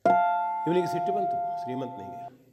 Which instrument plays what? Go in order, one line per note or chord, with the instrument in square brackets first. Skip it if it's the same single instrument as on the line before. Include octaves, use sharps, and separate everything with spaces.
[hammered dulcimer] F5 A5